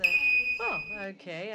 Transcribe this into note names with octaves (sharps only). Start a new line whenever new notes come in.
D#7